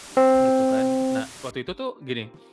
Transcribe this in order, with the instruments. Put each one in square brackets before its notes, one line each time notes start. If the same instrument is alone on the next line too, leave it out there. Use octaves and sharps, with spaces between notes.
[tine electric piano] C4